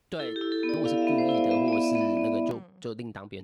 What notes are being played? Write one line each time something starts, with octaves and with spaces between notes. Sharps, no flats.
E4 A4
G4
E4
A4
B3
D5
E4 F5
F5
B3 E5
C5
E4
D5
B3 E5
B3 D5
E5
B3
D5
B3